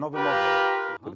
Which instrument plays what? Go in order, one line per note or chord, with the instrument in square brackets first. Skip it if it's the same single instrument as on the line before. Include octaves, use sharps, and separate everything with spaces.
[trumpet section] F4 G4 A#4 B4